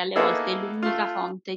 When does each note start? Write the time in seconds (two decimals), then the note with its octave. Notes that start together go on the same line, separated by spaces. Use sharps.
0.16 A#3 B3 D#4 E4 G#4 A4
0.83 A3 F4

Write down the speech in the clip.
alle volte l'unica fonte